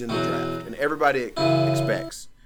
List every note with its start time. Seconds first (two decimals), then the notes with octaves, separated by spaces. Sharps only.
0.09 E2 B2 F#3 F#4
1.37 F#2 C#3 E3 E4